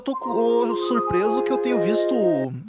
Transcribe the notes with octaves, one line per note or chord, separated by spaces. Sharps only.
C6
F4 G#4 C5 A#5
C6
D#6
D#6
G#5
F4 G#4 C5
D#5
D#5
D#4 C5 D#5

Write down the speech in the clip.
tô surpreso que eu tenho visto